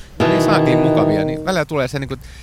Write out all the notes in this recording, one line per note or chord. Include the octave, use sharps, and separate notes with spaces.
B2 D#3 E3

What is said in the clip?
ja niin saakelin mukavia, niin välillä tulee se, niin kuin,